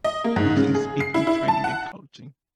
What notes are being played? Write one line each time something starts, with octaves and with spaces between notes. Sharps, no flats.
D#5
A#3
G#2
C#3
G#4
C7
E4
E4
A5
F#5